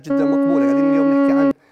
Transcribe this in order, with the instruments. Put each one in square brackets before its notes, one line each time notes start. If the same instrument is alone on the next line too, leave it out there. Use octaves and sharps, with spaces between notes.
[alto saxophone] C#4